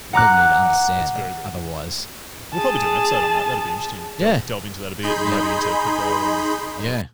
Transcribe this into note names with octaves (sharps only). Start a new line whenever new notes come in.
F#5 A#5 D6 F#6
G#4 A5
D#4 G#4 B5 C6 G6